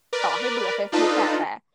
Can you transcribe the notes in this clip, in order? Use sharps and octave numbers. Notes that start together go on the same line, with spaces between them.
A#4 B4 D5
D4 D#4 F4 A4 B4 D#5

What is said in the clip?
ต่อให้เบื่อ Facebook อะแต่